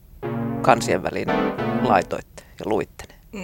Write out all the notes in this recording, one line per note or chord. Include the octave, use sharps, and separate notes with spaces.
A#2 C#3
D#3 G3 A3 B3 C4 D4
A#2 C#3 A3 B3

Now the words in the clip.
kansien väliin laitoitte ja luitte ne?